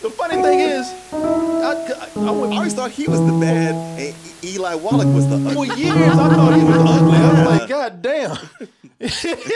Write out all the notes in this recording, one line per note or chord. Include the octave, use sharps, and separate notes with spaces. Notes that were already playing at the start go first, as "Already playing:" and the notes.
F#4
D#4
E4
G#3
E3
C#3
D#3
E3
D#3
E3
D#3
E3
D#3
E3
D#3
E3
D#3
E3
D#3
E3